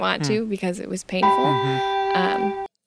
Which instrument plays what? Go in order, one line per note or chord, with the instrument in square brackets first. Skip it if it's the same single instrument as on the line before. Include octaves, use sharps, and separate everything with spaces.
[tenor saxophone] G4 [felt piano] B5